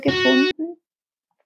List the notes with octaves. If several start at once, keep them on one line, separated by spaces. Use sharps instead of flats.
F#4